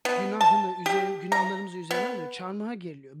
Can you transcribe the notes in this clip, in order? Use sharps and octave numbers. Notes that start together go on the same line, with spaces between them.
B3
A5
G4
A#5
B3